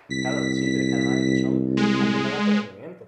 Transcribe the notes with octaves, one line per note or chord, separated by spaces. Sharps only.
C2 B6
G#3